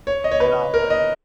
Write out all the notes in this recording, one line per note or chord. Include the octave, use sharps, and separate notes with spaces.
C#5
D#5
C#5
B4
A#4
D#5